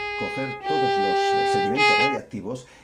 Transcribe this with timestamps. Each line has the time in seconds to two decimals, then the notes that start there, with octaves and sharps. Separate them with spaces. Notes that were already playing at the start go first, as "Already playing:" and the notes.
Already playing: G#4
0.62 G4
1.76 G#4